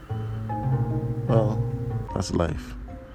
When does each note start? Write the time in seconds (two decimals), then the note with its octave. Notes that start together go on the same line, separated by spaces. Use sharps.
0.09 A2
0.63 C3
0.72 A#2
1.27 C3
1.34 A#2
1.90 A2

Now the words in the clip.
Well, that's life.